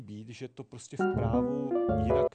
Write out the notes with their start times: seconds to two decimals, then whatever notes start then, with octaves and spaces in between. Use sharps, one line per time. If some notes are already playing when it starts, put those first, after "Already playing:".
0.99 G3 F#4 F#5 F6
1.14 D2 A2 C3 G#3
1.33 B3
1.71 F4 D5
1.88 D2 G2 G#3 A3 C#5 F5
2.09 F#4 G#4 B4 D5 E5